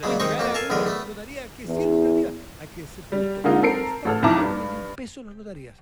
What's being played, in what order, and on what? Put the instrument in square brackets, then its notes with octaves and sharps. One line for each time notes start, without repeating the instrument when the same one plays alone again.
[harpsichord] A#2 C#3 F#3 G#3
D#3 G#3 C4 D#5 C#6
F2 A#3 F#4
A4 A#4 F5 G#5 A5
B1 E2 A2 D3 A#4 D#6
A3 B3
[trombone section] E2
[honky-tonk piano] G3
D3 G#3 A#3 D#4 F4
C4 A4 A#4 C7 D7
A1 A4 F6
B1 F2 E4 A5 A#5 D6
G2